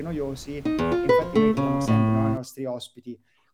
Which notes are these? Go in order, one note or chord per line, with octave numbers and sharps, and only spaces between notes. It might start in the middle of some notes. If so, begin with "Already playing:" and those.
D#4
E2
F4
B4
F3
A3
C#3
A2